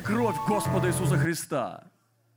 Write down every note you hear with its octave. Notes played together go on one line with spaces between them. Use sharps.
A#2
A5
C#6
E4
F1
G3
C#3
D4